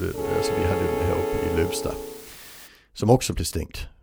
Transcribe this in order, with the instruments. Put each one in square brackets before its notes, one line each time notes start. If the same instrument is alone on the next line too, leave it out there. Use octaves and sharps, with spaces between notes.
[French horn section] B2 E3 C#4 G#4 A4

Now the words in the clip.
Alltså vi hade ju den här uppe i Lövsta. Som också blev stängt.